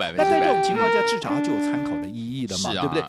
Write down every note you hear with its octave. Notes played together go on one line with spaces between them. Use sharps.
G4
A#4
D4